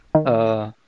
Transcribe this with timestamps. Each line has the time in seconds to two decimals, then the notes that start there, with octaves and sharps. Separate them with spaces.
0.15 D#3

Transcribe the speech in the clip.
äh,